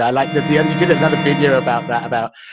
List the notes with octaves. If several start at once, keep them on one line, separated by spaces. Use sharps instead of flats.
D3 E3 F#3 D#4 A#4 F5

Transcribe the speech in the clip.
I like the, the other, you did another video about that about